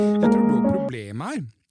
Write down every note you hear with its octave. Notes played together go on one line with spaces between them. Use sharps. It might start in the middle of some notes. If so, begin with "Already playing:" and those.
Already playing: G#3 G#4
A#3 A#4
C#4 C#5